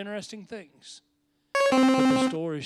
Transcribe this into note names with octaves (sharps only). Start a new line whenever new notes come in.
C#5
C4